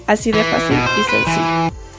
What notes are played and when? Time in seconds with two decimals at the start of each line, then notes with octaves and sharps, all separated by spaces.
0.34 E3
0.71 B2
0.86 C5
1.09 B4
1.27 E3